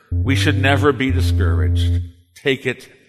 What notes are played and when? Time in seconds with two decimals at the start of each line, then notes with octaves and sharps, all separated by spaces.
0.12 F2
0.26 G2
1.09 F2